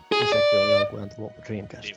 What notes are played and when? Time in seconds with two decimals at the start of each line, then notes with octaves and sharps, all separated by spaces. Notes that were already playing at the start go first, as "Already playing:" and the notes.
0.12 G#4
0.22 G#4
0.32 D5